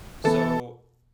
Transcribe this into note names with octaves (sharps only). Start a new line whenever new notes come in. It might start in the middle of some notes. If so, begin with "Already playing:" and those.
E3 B3 E4 A4